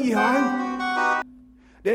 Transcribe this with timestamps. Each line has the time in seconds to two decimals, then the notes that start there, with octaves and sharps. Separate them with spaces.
0.16 B3 C5 F#5 G5
0.33 G4
0.59 F#4
0.80 F#5 C#6
0.96 D#4 F#4 G4 B4